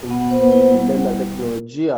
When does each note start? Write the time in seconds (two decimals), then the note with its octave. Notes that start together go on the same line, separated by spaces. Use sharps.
0.10 B3 F#5
0.21 F#5
0.31 B3 C5
0.41 B4
0.52 E4 C5
0.61 F#5
0.72 G3 F#5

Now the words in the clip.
um, della tecnologia,